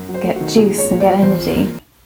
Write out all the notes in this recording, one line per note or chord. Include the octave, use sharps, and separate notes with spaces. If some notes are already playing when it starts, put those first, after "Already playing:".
Already playing: F#2
F#3
C5
A3
F#4
D#3
A#2 G#4
G#3 C#5
A#2
D5
F3
E2 C5
F3
A#3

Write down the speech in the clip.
get juice and get energy,